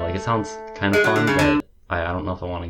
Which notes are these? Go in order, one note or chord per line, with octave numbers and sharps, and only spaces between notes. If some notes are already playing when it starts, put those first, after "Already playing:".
Already playing: A3
G#3
F#3
D3
C#3
D3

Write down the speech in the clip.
Like it sounds kind of fun, but I, I don't know if I want to